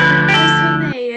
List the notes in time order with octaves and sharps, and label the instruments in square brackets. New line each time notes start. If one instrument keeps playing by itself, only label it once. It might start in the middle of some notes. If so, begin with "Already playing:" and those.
Already playing: [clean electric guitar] D2 D3 F3 B4
G4
A4